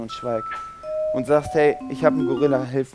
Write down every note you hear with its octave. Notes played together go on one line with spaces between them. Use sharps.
E6
D#5
D5
F#5
C4
C4
F4
D4